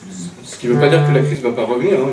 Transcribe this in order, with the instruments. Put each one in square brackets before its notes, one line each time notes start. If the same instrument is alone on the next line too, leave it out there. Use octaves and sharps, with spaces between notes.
[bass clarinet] D3